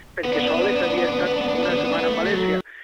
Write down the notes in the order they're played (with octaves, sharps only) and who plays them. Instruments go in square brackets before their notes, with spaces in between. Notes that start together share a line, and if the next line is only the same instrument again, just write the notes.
[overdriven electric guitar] B3
D4
B3
D4
B3
D4
B3
D4
B3
D4
B3
D4
B3
D4
B3
D4
B3
D4
B3
D4
B3
D4
B3
D4
B3
A3
A3
F#3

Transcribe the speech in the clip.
perquè soles havia estat una setmana en València,